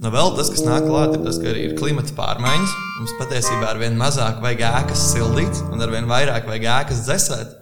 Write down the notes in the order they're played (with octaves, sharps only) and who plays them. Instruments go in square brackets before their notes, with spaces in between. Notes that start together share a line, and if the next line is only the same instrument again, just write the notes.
[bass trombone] G1
D#3
E2
D#2
[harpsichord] C6 [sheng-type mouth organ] D6 F6
[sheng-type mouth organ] A#4
[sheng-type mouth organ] G4 D#5 [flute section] C6
[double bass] F2 D3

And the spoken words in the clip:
nu, vēl tas, kas nāk klāt, ir tas, ka arī ir klimata pārmaiņas. Mums patiesībā ar vien mazāk vajag ēkas sildīt, un ar vien vairāk vajag ēkas dzēsēt.